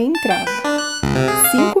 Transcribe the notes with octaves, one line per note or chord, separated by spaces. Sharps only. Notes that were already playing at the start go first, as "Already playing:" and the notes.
A5
G5
B4
D4
F#6
F#6
C#2
C3
G#4
F5
G#3